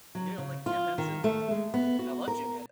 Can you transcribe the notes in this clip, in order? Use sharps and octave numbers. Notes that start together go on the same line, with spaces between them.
F#3
C#3
F4
D#3
A3
G#3
B3
F#4
A#4